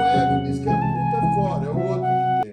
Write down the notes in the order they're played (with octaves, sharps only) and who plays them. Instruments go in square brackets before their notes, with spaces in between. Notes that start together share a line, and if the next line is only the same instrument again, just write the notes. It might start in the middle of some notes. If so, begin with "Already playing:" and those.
Already playing: [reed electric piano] E2 C3 F#3 C#4 G#4 [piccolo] F#5
[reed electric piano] E2 C3 F#3 C#4 G#4
[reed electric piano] C2 C3 E3 G#3 [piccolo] G#5
[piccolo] A5
G#5
[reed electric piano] C2 C3 E3 G#3
[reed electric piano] C3 F#3 C4 F#4 [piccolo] E5
[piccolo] F#5